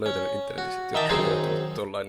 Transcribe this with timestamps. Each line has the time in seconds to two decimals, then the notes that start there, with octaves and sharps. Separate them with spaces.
0.06 C#4
0.58 F#4
0.94 D#3 D#5 E5 G5 A5 D6
1.10 F#2 D#3 C4 D#4 G#4 C5